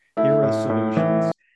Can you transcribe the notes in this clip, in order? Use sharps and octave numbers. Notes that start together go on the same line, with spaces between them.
A3 E4
A2
A2
E3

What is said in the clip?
Here are the solutions.